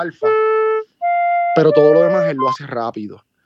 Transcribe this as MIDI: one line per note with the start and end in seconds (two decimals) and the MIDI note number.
0.22 0.78 69
1.02 1.59 77
1.70 2.30 74
2.38 2.52 84